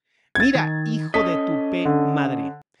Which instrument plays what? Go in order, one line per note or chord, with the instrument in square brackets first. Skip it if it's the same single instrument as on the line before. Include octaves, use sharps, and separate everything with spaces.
[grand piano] G#6 A6
[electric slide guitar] D#3
[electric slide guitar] C#4 A4 D#5 [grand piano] B6
[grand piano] D3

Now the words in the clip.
Mira, hijo de tu P madre,